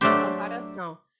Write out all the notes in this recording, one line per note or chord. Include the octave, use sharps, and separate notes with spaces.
F#3 A3 D4 G4 C5